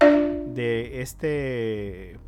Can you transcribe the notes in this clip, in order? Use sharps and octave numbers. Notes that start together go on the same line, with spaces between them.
D4 F4 D5 E5